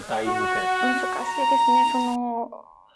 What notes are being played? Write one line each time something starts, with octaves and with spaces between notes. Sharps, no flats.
F#4
A#5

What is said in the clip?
大犬展。難しいですね。その、